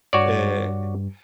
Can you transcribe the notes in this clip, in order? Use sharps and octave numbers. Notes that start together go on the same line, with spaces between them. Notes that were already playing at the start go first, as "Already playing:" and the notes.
G2 F#4 C#5 D5